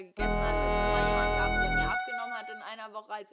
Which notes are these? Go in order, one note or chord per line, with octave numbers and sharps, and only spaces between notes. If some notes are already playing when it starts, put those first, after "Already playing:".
E1 G#3 F#5